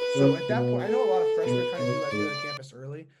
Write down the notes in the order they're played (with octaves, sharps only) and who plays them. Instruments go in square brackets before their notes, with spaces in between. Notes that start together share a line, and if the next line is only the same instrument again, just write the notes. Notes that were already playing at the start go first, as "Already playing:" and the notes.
Already playing: [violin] B4
[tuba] C#3
B2
[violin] A4
[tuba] B2 [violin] B4
[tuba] B2 [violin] C#5
[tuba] G#2 [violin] D5